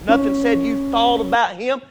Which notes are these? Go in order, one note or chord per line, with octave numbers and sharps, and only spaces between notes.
C#4